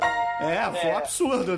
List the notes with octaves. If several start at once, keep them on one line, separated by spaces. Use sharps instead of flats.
F5 A#5 A#6